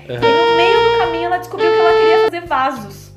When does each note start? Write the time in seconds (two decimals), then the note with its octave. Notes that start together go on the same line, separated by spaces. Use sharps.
0.22 A#4
1.59 A4